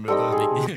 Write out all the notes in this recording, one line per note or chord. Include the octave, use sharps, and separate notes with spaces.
G3 C4 D#4 A4
G#4